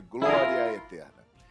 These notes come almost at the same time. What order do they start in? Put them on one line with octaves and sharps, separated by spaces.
E4 G#4 A#4 F4